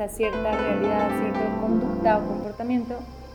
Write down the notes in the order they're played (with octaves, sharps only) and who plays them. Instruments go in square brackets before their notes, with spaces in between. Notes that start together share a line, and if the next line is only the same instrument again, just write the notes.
[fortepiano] C5
[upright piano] A3 [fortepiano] B4
[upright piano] C4 [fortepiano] A4
[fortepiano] B4
[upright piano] G2
[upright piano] A3 [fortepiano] A4
[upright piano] C4 [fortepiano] A4
[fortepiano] G4
[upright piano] G2
[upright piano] A3 [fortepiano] G4
[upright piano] A3
F3
G2
F3
C4